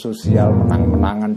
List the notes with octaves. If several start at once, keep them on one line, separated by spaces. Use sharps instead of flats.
E2 G2 A#2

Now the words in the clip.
sosial, menang-menangan